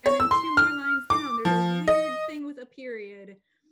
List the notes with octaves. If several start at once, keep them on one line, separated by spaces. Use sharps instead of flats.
C#5
E6
C6
F6
D6
F3
D#5